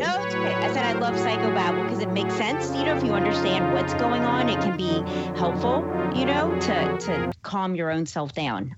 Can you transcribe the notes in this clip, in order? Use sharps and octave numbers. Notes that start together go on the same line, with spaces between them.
A2 F#3 B4 C#5
A#4 C5
F#4 G#4
F#4 G#4
F2 C#3 F3 G4 A4
G4 A4
D#4 F4
F2 D3 F#3 D#4
D4
D4
D#4
D#4 F4
F4 G4
F#4 G#4
E2 C3 F3 G#4 A#4